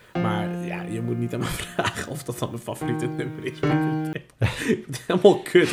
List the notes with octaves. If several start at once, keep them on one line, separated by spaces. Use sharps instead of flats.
F3
D#3
D3
D#3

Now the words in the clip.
Maar ja, je moet niet aan me vragen of dat dan mijn favoriete nummer is. Want ik vind het echt ik vind het helemaal kut.